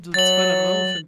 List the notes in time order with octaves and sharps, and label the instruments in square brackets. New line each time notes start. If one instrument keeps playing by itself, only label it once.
[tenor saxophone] F#3 [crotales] A6 F#7